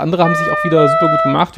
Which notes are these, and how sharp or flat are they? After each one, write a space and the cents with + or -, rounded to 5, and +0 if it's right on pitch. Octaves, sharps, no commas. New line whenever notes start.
D5 +45
E5 -10